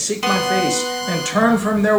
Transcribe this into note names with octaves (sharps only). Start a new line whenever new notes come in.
B3 C6 F#6